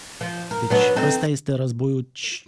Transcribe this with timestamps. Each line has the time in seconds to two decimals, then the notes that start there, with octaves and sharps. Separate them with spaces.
0.21 F3
0.51 A#4
0.70 F#3 B3 D4
0.96 C4 D#4 A4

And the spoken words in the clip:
Deci ăsta este războiul